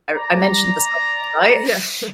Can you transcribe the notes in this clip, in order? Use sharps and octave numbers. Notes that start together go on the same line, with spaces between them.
D5 A#5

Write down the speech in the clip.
I, I mentioned the sun right? Yeah.